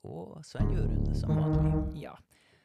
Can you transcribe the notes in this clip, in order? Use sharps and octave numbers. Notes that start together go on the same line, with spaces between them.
D1 D2 G#2 G#3
D#3
F1 C2